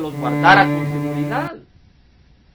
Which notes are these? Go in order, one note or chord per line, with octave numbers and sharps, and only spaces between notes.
D3
D3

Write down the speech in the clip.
los guardara con seguridad.